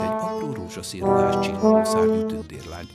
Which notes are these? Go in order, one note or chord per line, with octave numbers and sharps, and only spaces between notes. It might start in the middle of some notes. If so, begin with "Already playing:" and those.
Already playing: A3
E2 B2 G3
A3